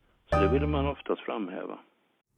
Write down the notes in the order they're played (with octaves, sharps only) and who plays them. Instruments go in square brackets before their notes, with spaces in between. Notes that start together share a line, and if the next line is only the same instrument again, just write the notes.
[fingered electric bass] D#2 D#3 [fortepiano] D5 G5 D#6